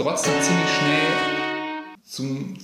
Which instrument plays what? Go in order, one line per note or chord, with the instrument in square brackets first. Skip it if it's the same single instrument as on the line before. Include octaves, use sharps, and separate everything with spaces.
[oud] D3 C#4 A4 [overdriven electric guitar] D#4 [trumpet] F#4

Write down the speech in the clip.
trotzdem ziemlich schnell zum,